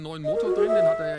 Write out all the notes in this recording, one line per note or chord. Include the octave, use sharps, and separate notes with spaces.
D#5
A#4
F#4
G#4
E5